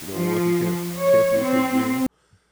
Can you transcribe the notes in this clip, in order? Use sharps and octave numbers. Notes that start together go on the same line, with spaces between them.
F3
C#5
C4